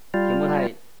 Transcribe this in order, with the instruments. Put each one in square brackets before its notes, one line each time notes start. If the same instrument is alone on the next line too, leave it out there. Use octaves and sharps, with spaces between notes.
[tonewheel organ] G3 F4